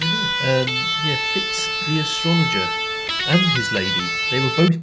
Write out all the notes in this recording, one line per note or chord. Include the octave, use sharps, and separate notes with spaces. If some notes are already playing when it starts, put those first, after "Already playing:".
B4
A4
E4
F#4
G#4
B4
B4
A4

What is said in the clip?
we did. Um, yeah, Fitz the astrologer and his lady. They were both